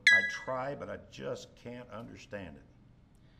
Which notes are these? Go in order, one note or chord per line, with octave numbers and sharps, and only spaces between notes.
G#6 B6